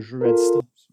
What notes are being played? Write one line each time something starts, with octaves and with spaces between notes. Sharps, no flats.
F4 A4 A#4